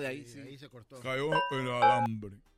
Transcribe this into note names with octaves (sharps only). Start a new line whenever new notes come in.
C#5 B5
C5 C#5 G#5 A5 E6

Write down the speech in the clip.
de ahí, sí. Ahí se cortó. Cayó en el alambre.